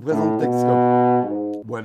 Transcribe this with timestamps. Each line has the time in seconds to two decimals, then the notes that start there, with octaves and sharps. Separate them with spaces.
0.11 A2
0.39 B2
1.23 G#2